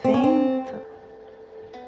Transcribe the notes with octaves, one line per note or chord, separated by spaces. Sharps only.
C4
C#4
C4